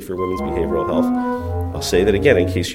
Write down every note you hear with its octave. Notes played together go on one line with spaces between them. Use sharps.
C6
C#2
F4
B3
B4
F2
C#3
C2
F#2